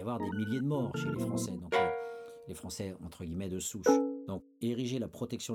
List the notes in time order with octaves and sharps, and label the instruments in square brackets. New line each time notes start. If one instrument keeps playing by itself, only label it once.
[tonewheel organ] A#3 D#4 G#4 A#5
A3 F#6
C#3 F4
C#3 E3 A#3 A4 F6
A#2 F#3 A#3 B3 E4 C5
F#3 B3
[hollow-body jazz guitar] A#4 C#5 F5 F#5 A#5 B5
[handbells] C#4 A4 B4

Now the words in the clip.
avoir des milliers de morts chez les Français, donc euh, les Français entre guillemets de souche. Donc ériger la protection